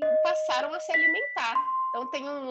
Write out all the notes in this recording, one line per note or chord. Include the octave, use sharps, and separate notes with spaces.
D#5
B6
C6